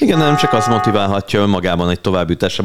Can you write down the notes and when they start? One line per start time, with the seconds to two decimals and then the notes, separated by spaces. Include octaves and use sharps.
0.14 F#4 G#4